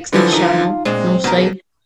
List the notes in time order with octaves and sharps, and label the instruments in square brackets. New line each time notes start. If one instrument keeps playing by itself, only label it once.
[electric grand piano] D3 E3 F3 [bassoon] B4
[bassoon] C2 [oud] D#4
[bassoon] F4
[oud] A#2 D4 [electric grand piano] G#3 [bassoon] C4
[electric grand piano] B2 [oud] D3 A#4
[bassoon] C#2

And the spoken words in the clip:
que se lhe chamam, não sei,